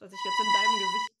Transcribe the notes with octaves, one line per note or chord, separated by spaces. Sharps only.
B5